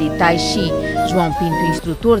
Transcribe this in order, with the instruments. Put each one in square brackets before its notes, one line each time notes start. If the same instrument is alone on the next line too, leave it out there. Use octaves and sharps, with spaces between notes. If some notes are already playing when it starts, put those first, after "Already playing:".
Already playing: [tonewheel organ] G#2 D#3 A#3 D#4
[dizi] D#5
F#5
B4
C#5
D#5
F5
F#5
G#5
[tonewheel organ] D#3 F#3 B3 D#4 [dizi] A#5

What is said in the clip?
e tai chi. João Pinto, instrutor